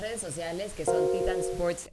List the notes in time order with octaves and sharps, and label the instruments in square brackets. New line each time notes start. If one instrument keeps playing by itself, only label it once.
[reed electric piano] F#4 A#4 C5 F5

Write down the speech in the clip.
redes sociales que son Titan Sports